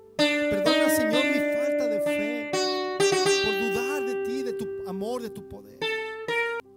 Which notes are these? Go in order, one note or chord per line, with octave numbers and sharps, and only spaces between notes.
D4
D#4
D4
D4
F#4
G4
F#4
G4
A4
A#4